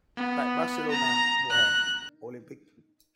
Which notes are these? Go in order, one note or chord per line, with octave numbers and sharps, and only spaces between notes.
B3
A#5
F#6